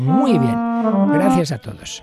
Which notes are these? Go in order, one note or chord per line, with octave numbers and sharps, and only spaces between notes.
C4
A#3
A3
G3
D4
C4